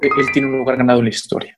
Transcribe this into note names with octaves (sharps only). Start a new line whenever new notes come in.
C7
D#6
B6
D7